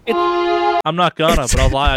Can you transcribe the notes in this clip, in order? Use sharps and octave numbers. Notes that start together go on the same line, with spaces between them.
F4 G#4